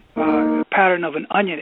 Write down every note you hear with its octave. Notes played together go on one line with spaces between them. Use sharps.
A#3 D#4 A#4